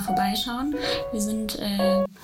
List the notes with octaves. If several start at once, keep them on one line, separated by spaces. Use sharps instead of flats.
F#5
B4
C#5
C#5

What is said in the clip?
vorbeischauen. Wir sind äh,